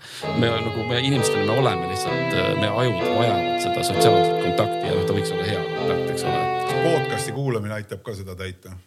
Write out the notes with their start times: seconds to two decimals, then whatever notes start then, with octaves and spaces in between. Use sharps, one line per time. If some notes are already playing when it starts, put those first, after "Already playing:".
0.22 F#2 D#3 G#3 G#4
1.15 D3 G3 B3 D#4 G4
1.60 F#4
2.07 C3 E3 G3 B3 E4
2.53 E4
2.99 B1 B2 F#3 B3 D4 F4
3.92 A1 G2 E3 A3 C#4 F4
4.37 F4
4.83 A1 A2 E3 G4
5.76 F2 C3 F3 G#3
6.22 F#4
6.68 D2 C3 F3 G4